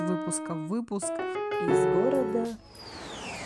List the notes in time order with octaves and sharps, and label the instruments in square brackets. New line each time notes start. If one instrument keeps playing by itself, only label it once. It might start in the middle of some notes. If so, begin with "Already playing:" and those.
Already playing: [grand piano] D#4
E4
F#4
G#4
G#4
[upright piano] C#3 F#3 C#4 F#4 [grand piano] A4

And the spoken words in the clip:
выпуска в выпуск. Из города